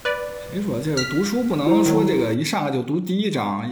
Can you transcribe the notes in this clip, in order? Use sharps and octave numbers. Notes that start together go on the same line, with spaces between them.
B4 D5
F6 B6
E4 C5 A#5
D#3 F#3